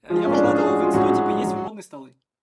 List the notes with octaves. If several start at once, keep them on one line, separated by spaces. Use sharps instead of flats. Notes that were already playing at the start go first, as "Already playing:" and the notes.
F3 G#3 F4
A2 C#4
D4
A2
G#4
G#3
F#4
G#3 F4
A2 F#3 F#4
A2
G#3
F#3